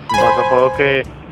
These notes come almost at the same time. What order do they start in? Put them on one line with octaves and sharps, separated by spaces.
B5 G#5 C5